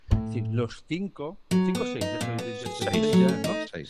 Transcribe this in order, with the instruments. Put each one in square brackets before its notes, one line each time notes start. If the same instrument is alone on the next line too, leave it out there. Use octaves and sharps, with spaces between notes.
[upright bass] A2
[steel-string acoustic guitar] F#3
B3
D#4
A#2
B3
G#4
G4
A3
F#3
C#4
D#4